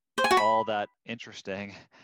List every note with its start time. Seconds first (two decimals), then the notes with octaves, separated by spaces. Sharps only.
0.18 C5
0.24 G#5
0.31 F#4
0.37 B5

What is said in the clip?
all that interesting,